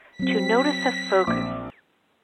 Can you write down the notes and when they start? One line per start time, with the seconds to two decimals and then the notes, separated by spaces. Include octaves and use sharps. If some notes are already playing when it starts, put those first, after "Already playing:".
0.19 F#3 C4 B6
1.27 A#1 C4 D6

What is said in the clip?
to notice a focus